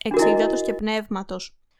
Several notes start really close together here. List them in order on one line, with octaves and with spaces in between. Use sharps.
D4 F#4 A#4 E4 D#5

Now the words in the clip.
εξίδατος και πνεύματος.